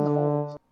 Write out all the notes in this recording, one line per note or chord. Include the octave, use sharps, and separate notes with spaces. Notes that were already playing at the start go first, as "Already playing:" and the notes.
Already playing: D3